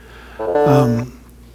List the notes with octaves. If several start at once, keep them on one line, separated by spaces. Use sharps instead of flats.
A2
F2
D3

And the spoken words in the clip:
Um,